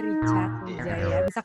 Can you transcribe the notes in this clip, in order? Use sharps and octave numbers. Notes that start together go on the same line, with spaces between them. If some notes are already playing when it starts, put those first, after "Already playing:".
Already playing: D#4
A#2
B2
G#2
F#2
C#5